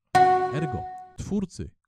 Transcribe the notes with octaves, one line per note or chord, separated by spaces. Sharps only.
F#4